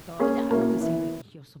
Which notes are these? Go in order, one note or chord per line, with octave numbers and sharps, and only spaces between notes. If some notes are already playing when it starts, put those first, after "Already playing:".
A#3 C#4 G#4 C#5
B2 A#3 C#4 E4
E3 B3 E4